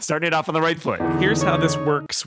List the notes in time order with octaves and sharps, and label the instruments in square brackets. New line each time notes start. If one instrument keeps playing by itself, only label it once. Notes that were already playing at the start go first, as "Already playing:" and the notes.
[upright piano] E2 E3 [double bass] D3 D#4
[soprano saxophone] C#5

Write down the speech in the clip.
starting it off on the right foot. Here's how this works.